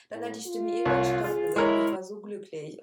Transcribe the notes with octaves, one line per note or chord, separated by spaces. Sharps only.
A2
F4
C2 C#5
F4 G#4
G#3 E4 A#4 C#5